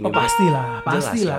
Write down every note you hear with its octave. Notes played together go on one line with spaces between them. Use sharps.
A#4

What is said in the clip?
ini, Oh pastilah, Jelas pastilah.